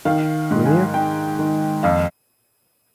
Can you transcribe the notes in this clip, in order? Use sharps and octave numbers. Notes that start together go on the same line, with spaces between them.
D#3 F5
G#2
G#5
D#3 G5
D#3
F2 F5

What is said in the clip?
Bruninha?